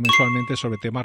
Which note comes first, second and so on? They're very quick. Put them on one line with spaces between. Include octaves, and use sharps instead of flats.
E7 C#6 C7